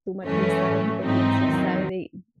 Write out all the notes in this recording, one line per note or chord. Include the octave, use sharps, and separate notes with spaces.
F#2 E3 G#3 A3 C#4
A2 F#3
G#2 E3 G#3 C4 D#4
E2 D#3 F#3